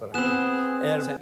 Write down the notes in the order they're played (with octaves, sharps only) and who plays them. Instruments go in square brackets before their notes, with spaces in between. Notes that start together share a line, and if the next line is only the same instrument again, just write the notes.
[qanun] B3 C4 [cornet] G#4 [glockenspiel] F#6 E7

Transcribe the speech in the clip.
bırakmak. Eğer sen